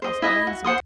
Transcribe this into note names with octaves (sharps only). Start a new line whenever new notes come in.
C5 D#5
E4 D#5 D#6
F#4
C5 F#5 C6 D#6